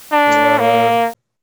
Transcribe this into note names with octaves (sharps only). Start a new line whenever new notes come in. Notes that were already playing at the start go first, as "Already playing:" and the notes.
D4
A#3